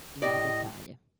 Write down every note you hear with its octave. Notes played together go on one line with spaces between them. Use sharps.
A2 G4 D5 D#5